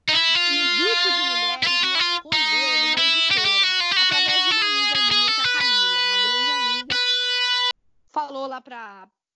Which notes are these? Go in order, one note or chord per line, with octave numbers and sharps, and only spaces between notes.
D#4
E4
F4
E4
F4
F#4
E4
F4
D#4
E4
G4
F#4
G4
F#4
F4
G4
F#4
F#4
F#4
A4
G#4
G#4
G#4
A4
B4
B4
B4